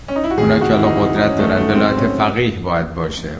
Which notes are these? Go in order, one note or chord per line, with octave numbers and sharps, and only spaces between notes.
C#4
D#4
E4
F#4
E2 C3 D#3 G#4
F#4
E4
D#4
D#4
C#4
A3
A3
G#2 F#3 C4
C#4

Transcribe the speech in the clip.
اونا که حالا قدرت دارن ولایت فقیه باید باشه.